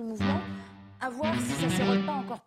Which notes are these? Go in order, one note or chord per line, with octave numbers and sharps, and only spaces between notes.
G2
A2
B2
C#3
E3
F#3
G3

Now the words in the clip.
mouvement. À voir si ça s'érode pas encore